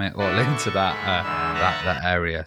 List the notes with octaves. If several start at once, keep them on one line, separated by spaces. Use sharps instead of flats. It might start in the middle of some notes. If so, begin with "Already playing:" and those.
D4 E4 F#4 A4 B4
A4 C#6
G#2 B5
E2 D3 G#3 E6
B4 E5 F#5 A5 A#5 F#6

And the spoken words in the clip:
it all into that uh, that that area.